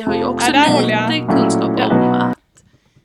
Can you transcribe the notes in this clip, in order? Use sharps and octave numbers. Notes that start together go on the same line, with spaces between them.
F2 C3 F3 A3
B2 F#3 A#3 D#4 F#4
A#2 F#3 A3 C#4 E4
B2 F#3 B3 D#4 F#4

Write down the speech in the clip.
har ju också ja, lite kunskap ja. om att